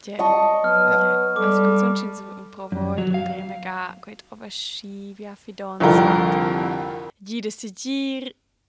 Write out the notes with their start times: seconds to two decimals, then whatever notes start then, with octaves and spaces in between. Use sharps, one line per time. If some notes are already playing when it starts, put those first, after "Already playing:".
0.19 D#5 A5 C#6
0.64 F#3 B3 F6
1.36 G3 A4 D6
2.72 F#2
2.98 F#3
3.14 F5
5.80 C2 F2 D3 F4 A#4 G5